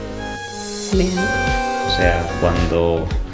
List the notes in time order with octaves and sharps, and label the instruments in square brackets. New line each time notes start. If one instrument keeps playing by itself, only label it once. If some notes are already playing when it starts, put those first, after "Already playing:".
[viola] G#5
G#3
[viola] B3 G4 [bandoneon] C5 G5
[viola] F3 A#3 [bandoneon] B3 C#5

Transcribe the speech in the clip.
Bien. O sea, cuando